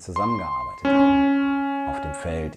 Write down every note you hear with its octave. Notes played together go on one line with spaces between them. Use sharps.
C6
C#4